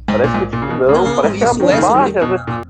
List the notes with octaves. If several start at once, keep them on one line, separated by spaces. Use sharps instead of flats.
G#2
A#2
G#2
A#2
C#3
B2
C#3
C#3
G#2
B2
D#3
C#3
D#3
D#3
B2
A#2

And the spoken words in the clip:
Parece que, tipo, não, não parece que é bobagem. Às vezes...